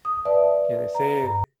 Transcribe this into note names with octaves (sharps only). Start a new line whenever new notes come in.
D#6
B4 D5 E5 A5
A#5
G2 A#5